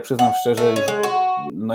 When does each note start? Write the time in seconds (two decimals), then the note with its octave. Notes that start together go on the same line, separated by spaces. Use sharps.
0.19 F#5
0.57 A3
0.76 C#4
0.88 G#3
1.03 F#4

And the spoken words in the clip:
przyznam szczerze, już no